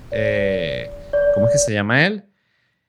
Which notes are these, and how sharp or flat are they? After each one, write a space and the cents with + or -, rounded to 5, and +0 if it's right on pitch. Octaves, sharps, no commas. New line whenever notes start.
D5 -30
D5 -30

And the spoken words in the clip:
Eh, ¿Cómo es que se llama él?